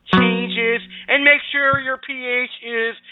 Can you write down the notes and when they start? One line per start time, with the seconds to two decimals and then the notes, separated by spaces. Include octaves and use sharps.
0.13 F#3 B3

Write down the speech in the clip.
changes and make sure your pH is